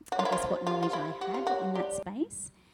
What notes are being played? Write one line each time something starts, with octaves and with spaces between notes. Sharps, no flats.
F#4 C#5
F4
E4 C5
F4
C5
F#4
F4 G4
F4
E4
F#4 G4
F4
F#4 C#5
G4 D5